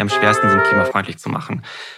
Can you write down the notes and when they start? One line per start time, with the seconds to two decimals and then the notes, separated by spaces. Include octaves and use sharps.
0.10 C3 G#4
0.34 A4
0.41 C3
0.57 A#4
0.72 C3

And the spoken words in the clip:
am schwersten sind, klimafreundlich zu machen.